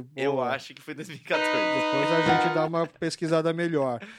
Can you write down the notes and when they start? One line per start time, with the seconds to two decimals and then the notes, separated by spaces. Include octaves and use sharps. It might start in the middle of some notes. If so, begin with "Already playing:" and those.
1.34 D#4 B4
2.26 F4 A#4 F#5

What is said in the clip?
Boa. Eu acho que foi 2014. Depois a gente dá uma pesquisada melhor.